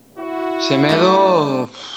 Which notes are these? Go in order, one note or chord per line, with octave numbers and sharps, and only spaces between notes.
E4 F#4
G3 A3 D4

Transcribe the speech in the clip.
Semedo